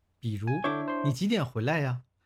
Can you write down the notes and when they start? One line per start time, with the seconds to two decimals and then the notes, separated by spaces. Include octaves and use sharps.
0.47 G#5
0.64 D3 D4 E4 C#5 D6 G6
0.88 C5 C6